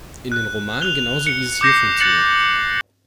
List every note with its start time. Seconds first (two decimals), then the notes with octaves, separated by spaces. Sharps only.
0.32 F#6
0.81 F#6 F7 G7
1.27 C#7
1.61 D6 G6 A#6 C7
2.00 F#6 A6 C#7 F#7